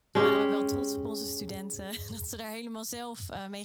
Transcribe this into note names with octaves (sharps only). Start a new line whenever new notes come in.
G#3 C#4 G4